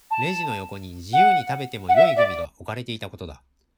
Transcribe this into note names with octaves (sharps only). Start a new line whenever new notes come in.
A5
F#5
F#5
E5
D5